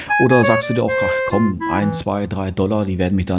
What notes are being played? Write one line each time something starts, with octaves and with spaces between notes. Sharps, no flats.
G#5
G#5
C#5
D5
C5
F4
E4
E3